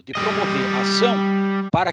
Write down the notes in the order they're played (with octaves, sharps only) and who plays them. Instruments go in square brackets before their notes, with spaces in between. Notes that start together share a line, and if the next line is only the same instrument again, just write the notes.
[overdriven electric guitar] G3 D#5